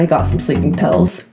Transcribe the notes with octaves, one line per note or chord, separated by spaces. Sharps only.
F#1
B3
F2
E3
F2